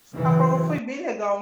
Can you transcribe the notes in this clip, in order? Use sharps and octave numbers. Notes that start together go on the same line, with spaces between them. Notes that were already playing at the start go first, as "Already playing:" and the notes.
F#2 C#3 E3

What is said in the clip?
a prova foi bem legal.